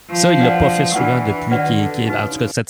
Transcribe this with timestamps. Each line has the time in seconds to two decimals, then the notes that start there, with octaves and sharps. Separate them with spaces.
0.10 F3
0.39 D4 F#4 B4 D5 F#5
0.94 E3 D4 F#4 B4 D5 F#5
1.23 E3
1.51 D#3 D4 F#4 B4 D5 F#5
1.79 D3
2.07 C#3 D#4 F#4 B4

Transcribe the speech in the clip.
Ça, il l'a pas fait souvent depuis qu'il est, qu'il est- en tout cas cette